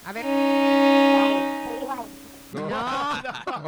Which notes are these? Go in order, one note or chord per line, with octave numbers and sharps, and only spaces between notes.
C#4 D#4